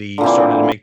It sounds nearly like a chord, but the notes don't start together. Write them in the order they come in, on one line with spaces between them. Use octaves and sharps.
D3 A#2 C4 E3